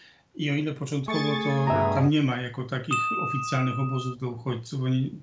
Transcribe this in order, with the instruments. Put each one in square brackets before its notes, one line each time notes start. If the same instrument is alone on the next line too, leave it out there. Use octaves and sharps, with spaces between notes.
[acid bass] A3 [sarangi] G#4 [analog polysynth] C#6 A6
[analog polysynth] G2 B2 [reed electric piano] E5 A#5
[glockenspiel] D#6 E7